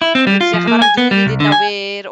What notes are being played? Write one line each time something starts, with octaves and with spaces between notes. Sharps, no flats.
E4
C4
G3
F4
F3
A#3
G#5
B3
G3
C2
D3
G#5